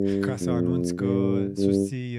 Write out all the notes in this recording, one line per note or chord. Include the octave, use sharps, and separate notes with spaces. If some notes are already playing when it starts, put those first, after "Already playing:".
Already playing: G2
F2
G2
G2